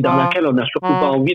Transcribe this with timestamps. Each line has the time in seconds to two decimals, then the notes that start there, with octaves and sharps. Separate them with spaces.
0.04 F3
0.83 F#3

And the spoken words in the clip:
dans laquelle on n'a surtout pas envie